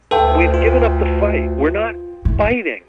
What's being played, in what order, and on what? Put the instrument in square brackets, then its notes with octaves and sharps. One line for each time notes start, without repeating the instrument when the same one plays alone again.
[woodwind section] D2 [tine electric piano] A4 [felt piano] B4 G5
[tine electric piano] F4
[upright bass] A2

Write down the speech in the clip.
We've given up the fight. We're not fighting.